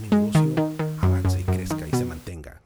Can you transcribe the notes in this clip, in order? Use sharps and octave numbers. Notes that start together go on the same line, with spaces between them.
G#3
D#3
D#3
D#3
F#2
F#2
F#2
D#3
B2